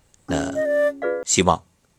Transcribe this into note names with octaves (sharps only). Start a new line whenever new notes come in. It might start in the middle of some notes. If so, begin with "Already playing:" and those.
C#4 F4 G#4 C#5 F#5
D#5
D5
F4 G#4 B4 D5 F5